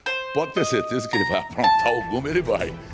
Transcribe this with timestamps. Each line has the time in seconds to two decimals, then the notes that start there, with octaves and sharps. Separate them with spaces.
0.06 C5
0.57 D#5
1.13 A#5
1.64 A5